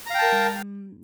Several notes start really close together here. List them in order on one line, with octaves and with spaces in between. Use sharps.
A#5 F5 G5 A5 A#4